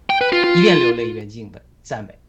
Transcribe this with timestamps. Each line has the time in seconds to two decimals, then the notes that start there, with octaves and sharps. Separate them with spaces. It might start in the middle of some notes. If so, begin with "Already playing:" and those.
0.10 G5
0.21 B4
0.33 F4
0.44 F4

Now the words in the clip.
一边流泪一边敬拜赞美。